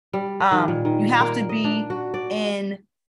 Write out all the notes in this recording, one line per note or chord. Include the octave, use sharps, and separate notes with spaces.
G3
B4
D#3
A#2
D#3
A#3
D#5
D4
F#4
D5